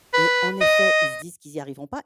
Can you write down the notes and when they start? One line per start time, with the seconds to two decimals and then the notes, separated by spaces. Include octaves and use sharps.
0.14 B4
0.61 D#5